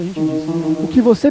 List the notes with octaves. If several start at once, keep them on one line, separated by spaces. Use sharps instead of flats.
D#3
E3
D#3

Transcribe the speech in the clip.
a gente diz: o que você